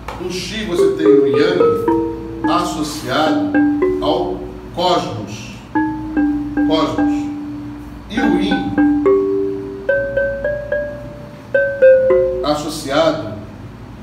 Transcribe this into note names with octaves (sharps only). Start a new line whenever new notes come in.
G4
G#4
A4
A#4
E4
D#4
D4
D4
F#4
D#4
D4
D4
D4
C#4
D4
C#4
D4
G4
C#5
C#5
D5
D5
C#5
C5
F#4